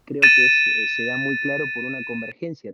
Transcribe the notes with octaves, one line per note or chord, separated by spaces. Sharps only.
A6 D#7 E7